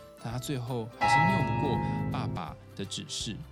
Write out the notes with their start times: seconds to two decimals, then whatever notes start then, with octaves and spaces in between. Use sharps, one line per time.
1.01 G#1 C#2 A#2 E5 G#5 A#5